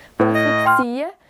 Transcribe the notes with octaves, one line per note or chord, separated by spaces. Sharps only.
A2
D#5
G5 C6 F6